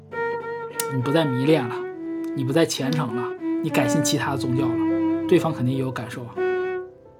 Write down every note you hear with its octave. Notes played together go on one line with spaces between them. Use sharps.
A#4
A#4
A#4
A#4
F#4
E4
B3
F#4
E4
D4
E4
F#4